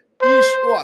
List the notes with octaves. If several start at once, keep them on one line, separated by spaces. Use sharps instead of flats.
C5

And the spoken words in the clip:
E, ó,